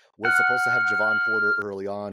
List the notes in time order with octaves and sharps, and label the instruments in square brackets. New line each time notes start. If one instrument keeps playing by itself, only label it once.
[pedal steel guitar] F#5 [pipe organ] F6